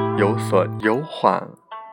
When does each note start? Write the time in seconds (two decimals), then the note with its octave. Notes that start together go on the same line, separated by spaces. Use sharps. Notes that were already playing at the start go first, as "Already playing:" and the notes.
Already playing: A2 G4
0.18 A2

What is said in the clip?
有所忧患，